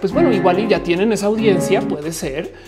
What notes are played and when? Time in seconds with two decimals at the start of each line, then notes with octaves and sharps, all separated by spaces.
0.12 C#3 F3 C4 F4
1.34 D#2 C#3 G#3 C#4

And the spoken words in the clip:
Pues bueno, igual y ya tienen esa audiencia, puede ser,